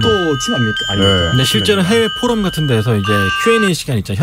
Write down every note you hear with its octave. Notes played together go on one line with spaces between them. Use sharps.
D#6 G6 F#7
G7
F#7
D6 G6 F7
F7